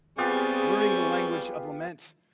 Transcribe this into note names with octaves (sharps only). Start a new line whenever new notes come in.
G3 B3 C4 F4 G4 G#4 G#5 C#6